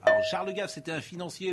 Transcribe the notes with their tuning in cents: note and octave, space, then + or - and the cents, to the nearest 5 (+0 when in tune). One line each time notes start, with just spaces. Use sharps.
D#5 +30